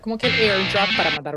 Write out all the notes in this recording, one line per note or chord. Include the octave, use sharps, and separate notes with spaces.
E3 C4
B1
F#3
A3 C4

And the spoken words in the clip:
como que el AirDrop para mandar